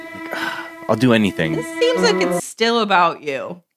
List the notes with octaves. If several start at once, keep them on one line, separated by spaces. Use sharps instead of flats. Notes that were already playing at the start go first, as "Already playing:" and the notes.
Already playing: E4
E4
F#3
F3